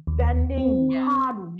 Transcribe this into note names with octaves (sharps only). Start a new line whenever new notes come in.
D#2
C4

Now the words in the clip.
bending, yeah. hard